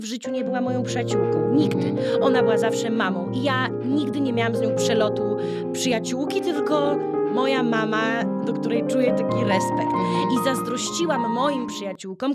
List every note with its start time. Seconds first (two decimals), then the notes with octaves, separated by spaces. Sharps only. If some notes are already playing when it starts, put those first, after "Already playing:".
0.24 C4 C5
0.46 G3
0.67 A#2
0.89 A#2
1.10 A#3 G#4
1.32 D#3
1.54 C3
1.75 D4
1.97 A#3 C5
2.08 A#4
2.18 G3 G#4
2.34 A#4
2.39 C3
2.61 D4
2.83 C4
3.04 G3
3.26 A#2
3.48 A#2
3.69 D4 G#4
3.91 G#3
3.98 G#4
4.12 A#2
4.27 A#4
4.34 A#2
4.55 C4 C5
4.76 F3 G#4
4.99 A#2 G4
5.20 A#2 G#4
5.42 F3
5.63 C4
5.84 F3
6.06 C4
6.27 D4 G4
6.49 A#3
6.56 G#4
6.70 D#3
6.85 G4
6.92 D#3
7.14 D4 G#4
7.35 A#3
7.57 D#3
7.78 D#3
8.00 C4
8.21 G3
8.43 D3
8.64 D3
8.75 D5
8.86 C4 C5
9.07 G3 D#5
9.29 A#2 C6
9.50 A#2 A#5
9.72 D4 A#5
9.87 A#5
9.94 A#3 C6
10.14 F3 A#5
10.36 F3 D#6
10.58 D4 D#6
10.79 G#3
10.87 C6
11.01 F3
11.16 A#5
11.22 F3
11.44 D4 C6
11.66 G#3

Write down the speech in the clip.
w życiu nie była moją przyjaciółką. Nigdy. Mhm. Ona była zawsze mamą i ja nigdy nie miałam z nią przelotu przyjaciółki, tylko moja mama, do której czuję taki respekt. Mhm. I zazdrościłam moim przyjaciółkom,